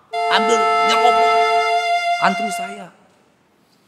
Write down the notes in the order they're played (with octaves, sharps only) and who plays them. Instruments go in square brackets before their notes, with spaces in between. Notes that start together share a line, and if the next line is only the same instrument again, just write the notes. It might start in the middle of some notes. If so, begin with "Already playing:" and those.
[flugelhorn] A4 [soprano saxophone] F5